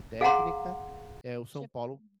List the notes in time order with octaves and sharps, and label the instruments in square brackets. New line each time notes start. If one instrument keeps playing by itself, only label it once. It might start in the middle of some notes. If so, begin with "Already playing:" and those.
[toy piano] G#4 F5 F#5 A#5 C6